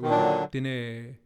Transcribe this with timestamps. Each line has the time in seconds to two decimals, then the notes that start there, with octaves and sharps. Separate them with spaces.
0.03 D#3
0.07 A#2
0.11 D4
0.15 F#3
0.18 D3